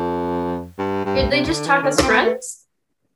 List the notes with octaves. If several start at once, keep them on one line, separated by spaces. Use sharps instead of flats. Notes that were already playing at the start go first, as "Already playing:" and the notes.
Already playing: F2
G2
G2
C3
D3
E3
D3
F3
C4
B3
A3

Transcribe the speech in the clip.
Did they just talk as friends?